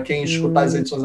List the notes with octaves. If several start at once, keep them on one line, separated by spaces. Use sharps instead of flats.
E3